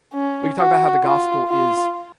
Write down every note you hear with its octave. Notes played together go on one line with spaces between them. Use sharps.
C#4
F#4
F4
F4